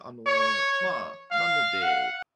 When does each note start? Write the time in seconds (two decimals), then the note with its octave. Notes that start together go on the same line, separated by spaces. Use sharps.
0.27 C#5
1.32 F5
1.83 F#5